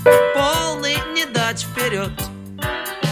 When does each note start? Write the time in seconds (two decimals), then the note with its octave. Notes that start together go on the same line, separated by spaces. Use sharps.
0.06 B4 D5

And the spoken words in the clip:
полный не дать вперед.